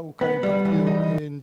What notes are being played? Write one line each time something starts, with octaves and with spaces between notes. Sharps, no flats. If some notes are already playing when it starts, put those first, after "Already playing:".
B3
G3
E3
D#4